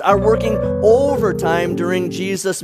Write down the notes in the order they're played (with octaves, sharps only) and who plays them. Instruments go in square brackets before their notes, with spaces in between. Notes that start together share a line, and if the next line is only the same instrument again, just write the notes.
[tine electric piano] C2 B2 F#3 B3 D5
C#5
C5
B4 C#5
D5
F2 C3 D#3 G3 B3 B4 C#5
A#4 C5
B4
D2 C3 E3 G3 B3 G#4 A#4
G4 A4
A2 F#3 A#3 C#4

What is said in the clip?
are working overtime during Jesus'